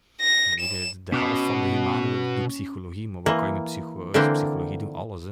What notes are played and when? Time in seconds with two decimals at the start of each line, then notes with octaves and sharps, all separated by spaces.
0.21 A#6
0.61 E7
1.12 B2 C#4 D6
3.26 E3 A#3
4.14 D3 E3 A#3 C4 D4